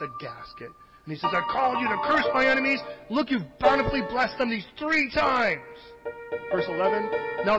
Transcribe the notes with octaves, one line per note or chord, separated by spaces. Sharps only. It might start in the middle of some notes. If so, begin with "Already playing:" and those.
Already playing: D6
A#5 D6
C#6
A#5
A5 C#6
D5
E5
A#4 D5
A4 C#5
A#4
A#4
A#4
C#5
A#4
A4
A#4
A#4